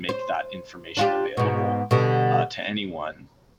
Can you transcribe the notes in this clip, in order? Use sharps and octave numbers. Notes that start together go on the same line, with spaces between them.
C5
D4 F4 G4
G#2 B2
B2 D3 G3